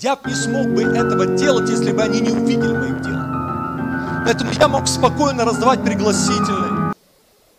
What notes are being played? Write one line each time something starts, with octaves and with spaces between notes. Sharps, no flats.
C#3 G6
A#3
A#3
F#3
C#3 F#6
F#3 E6
F#3
F#3
C#3 F#6
A#3
C#3
C#3
A#3 F6
A#3
A#3
C#3
F2 F#6
C3 F#6
D#3 F#6
C3 F6
C3 E6
F2 D#6
F2 E6
C3 F6
F2 G6
D#3 F#6
F2 G6
C3 F#6
C3
C3
F2
C3
E3
B3
B3
B3
G#3 F6
G2
G2
B3
E3 F6
G#3 D#6
G#3 D6
G#3 D#6
E3